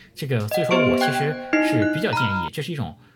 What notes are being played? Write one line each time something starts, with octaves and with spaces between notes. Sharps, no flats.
D#5 F#5
B3 G4 C5 C#6 D7
G5 F#6 G#6
D#4 E4 D#5 C7
F#6
A#5 B5 F6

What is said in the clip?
这个所以说我其实是比较建议，这是一种。